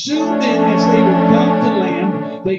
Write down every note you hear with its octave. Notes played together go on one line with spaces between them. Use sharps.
F3 A3 C#4 D4